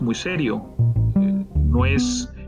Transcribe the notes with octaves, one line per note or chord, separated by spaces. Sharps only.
A#2
A1
G3
D2
F1
B3